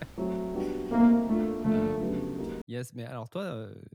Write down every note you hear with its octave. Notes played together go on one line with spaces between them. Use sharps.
F#3 A3 C4
G3 B3 D4 F#4
A3 A#3 C4 D#4
A3 A#3 D4 F4
D3 F3 A3 A#3 D4
C#3 F#3 B3 D4 G4
F#3 A#3 D#4 G4 A#4